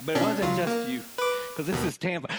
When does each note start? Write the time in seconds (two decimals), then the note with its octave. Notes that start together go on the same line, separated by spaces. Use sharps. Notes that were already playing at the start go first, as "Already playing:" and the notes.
0.15 B2 C#4 D4
0.42 C#2 F#3 F4
0.67 A#3
1.18 B4 D6
1.73 D#2 B2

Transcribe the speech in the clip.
But it wasn't just you, because this is Tampa.